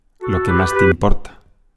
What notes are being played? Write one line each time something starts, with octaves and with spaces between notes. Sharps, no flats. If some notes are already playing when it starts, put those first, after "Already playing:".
F#4 A4
G4 B4
G4 B4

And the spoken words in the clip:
lo que más te importa,